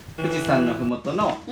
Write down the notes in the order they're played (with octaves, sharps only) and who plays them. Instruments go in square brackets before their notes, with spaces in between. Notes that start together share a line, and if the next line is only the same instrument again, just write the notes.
[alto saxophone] E3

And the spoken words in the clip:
富士山のふもとの